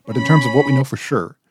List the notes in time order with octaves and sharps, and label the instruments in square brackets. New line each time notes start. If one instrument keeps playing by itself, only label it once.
[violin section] C#4 B5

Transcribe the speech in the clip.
But in terms of what we know for sure,